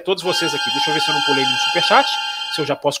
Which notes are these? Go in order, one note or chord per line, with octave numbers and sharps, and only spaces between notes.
G#5 A5 F6 G6